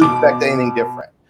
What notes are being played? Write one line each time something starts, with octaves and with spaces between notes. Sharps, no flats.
B2 D6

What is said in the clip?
Would you expect anything different?